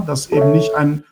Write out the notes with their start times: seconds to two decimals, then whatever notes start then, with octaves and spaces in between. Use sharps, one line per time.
0.32 A4
0.37 C#5
0.41 E5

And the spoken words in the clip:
das eben nicht ein